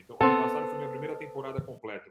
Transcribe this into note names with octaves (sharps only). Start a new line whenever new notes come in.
B3 C4 A4